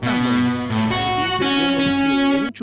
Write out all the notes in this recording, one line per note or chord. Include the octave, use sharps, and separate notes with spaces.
B2 B3
A2
F#4
C#4
C#4